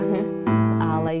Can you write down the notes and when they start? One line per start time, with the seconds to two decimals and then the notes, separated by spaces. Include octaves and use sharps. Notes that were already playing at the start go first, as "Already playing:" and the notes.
Already playing: E3 G3
0.46 A2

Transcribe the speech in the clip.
Uh-huh. Ale